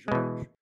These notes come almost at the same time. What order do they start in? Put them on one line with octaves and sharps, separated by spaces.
G#3 B2 E3